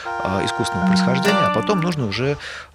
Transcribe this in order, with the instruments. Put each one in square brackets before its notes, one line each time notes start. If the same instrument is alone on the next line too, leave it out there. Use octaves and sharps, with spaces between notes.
[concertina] F4 A#4 G5
[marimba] F#3
[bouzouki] D4 D5